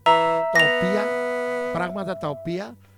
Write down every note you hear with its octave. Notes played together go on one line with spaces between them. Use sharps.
E3 E5 A#5
B3 A#6 F7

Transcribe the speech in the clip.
τα οποία πράγματα τα οποία